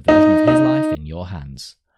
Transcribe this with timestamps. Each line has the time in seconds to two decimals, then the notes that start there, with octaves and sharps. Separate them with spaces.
0.08 D#4
0.47 D#4